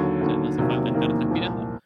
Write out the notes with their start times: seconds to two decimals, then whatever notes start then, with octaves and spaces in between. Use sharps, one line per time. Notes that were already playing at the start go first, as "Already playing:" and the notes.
Already playing: D#2 D3 F#3
0.21 D#2 D3 F#3
0.58 E2 C3 D#3 F#3 A#3
0.94 E2 C3 D#3 F#3 A#3
1.30 C2 A#2 F3